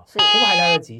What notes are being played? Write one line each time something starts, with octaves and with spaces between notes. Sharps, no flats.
G#4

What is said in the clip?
是，不过还来得及。